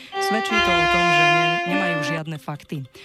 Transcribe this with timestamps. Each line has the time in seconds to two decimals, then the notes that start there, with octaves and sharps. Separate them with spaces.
0.13 G4
0.52 F4
1.69 D4